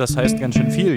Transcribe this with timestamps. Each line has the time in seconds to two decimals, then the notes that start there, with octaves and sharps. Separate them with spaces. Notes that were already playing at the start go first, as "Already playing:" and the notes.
0.09 D3
0.25 A3
0.56 D3 A3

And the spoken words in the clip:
das heißt ganz schön viel